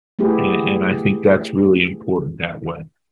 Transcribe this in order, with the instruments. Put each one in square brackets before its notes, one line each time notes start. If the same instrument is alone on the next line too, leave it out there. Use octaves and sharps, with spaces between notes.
[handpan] A3 B3 E4 G4 G#4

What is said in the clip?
And, and I think that's really important that way.